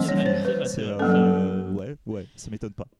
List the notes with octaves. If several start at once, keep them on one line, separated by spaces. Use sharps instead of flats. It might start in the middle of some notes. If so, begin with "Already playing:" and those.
Already playing: E3 G3 A#3 C#4
C#5
C5
B4
F#3 A#3 C#4 A4